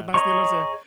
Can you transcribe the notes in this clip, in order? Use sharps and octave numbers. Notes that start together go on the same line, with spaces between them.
G#4 C#5 D#5 A#5 C#6